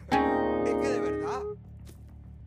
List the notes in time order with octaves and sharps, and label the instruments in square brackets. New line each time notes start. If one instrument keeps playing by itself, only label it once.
[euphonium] A#2 [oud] C4 C#4 [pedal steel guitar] D#4 [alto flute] G#4